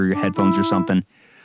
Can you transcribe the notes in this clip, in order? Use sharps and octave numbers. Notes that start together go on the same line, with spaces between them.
D4
E4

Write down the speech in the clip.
or your headphones or something.